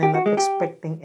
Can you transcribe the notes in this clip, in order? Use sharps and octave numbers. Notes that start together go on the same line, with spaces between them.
G4
F#4
G#3
G4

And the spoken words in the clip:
I'm not expecting